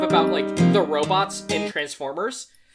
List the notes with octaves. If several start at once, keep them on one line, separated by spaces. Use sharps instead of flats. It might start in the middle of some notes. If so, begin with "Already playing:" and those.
Already playing: D#4
F2 G3
C3 F3 A#3
D#3
G#3 D#4 G#4